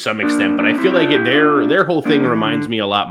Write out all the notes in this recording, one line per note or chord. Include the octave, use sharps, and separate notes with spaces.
A#3 D4
A#3 D4
C4 E4
G4
D4 F4
E4 G4
D4 F4
A#3 D4
E3
D3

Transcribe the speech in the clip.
some extent, but I feel like it, their their whole thing reminds me a lot